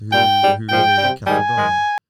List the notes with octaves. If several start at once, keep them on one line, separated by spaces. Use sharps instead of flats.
A#2 G3 G5
G#2 G3
A#2 F3 G#3 G5
C3 G3
G#2 D#3 G3 G#5
G#2 D#3 G#3